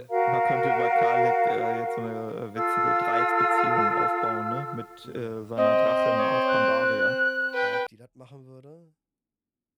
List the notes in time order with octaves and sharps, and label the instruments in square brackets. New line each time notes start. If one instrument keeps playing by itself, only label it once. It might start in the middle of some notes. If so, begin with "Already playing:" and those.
[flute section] F#4 A#4 F5 A#5
F4 A4 F5 E6
[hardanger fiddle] C4 [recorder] D#5
[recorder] C#5
F#6
[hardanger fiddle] B4 G5